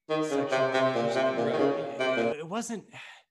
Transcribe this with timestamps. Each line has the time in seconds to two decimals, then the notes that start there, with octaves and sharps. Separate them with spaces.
0.10 D#3
0.31 C#3
0.52 C3
0.73 C3
0.95 A#2
1.15 C3
1.37 A#2
1.53 D#3
1.58 C#3
2.00 C3
2.17 A#2